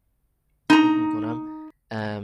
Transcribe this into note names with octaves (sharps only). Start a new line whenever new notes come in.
D#4 A#5